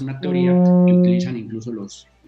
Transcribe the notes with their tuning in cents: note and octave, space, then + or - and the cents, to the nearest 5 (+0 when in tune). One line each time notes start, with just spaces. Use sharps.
F3 +45